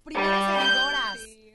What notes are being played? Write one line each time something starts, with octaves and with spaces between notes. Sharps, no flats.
G3
G6